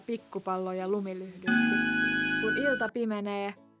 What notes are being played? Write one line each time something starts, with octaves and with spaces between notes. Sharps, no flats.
G#1 A#3 G#5 F#6